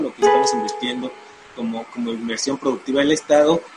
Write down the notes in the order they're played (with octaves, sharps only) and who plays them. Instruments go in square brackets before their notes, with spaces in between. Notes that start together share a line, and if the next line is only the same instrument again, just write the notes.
[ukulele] G#4 A4 B4